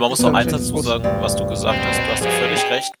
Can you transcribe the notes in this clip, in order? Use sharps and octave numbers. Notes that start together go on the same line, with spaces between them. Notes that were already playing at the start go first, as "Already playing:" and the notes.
B1 E2 A#2 B3
D2 G2 D5
B2 C4
G2 B2 F3 G#4
G5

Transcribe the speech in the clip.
man muss auch eins dazu sagen, was du gesagt hast. Du hast du völlig recht.